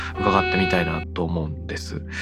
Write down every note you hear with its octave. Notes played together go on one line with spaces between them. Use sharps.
F#4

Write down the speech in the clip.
伺ってみたいなと思うんです。